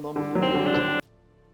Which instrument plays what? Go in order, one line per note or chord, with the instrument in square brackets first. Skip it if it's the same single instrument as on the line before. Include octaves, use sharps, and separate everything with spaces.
[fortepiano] D3
F#3
[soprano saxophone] C4
[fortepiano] D3
[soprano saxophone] D4
[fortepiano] D3